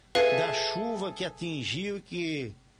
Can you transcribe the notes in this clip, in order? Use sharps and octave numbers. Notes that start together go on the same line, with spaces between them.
G#4 A4 B4 E5 F5